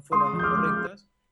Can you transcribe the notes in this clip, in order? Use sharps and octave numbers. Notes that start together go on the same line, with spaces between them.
G#3 C6 D#6
F3
G6
D6 F6
G#3